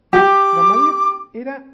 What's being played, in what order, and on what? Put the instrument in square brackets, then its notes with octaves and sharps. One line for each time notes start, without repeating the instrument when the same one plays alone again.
[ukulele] G4 [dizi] D6